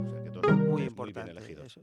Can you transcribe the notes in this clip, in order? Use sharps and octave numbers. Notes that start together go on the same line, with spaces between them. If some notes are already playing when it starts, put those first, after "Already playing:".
Already playing: A#2 G3 C#5
G#4
C3 D#3 G3 A#4